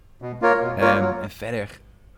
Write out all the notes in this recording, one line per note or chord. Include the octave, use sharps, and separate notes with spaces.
B2
A#3 F4 A#4 C#5
B2
A#3 F4 A#4 C#5
F#3